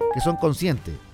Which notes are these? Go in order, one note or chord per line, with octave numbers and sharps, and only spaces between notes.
A#4
G#5
G5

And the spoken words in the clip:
que son conscientes,